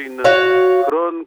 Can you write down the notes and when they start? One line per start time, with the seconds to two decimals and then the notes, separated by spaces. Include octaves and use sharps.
0.24 F#4 C#5 F5